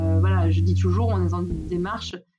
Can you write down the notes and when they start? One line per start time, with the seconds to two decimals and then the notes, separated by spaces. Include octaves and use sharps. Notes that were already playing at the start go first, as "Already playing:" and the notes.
Already playing: F#2
1.50 E2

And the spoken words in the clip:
voilà, je dis toujours, on est dans une démarche,